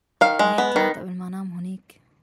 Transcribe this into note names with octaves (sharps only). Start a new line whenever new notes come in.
D#3 F5
G#3
B3
D#3